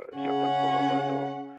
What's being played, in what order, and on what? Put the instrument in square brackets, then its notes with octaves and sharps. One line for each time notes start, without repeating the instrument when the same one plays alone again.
[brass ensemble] C#3 [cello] C#4 F#5